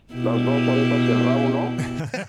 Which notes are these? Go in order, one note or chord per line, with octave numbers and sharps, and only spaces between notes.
B2 E4 G4